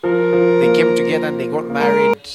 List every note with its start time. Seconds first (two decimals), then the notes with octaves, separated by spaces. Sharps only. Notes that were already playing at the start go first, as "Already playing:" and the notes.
0.04 F3 A#4
0.33 F3
0.62 A#3
1.70 A#3
1.79 G#3 A#4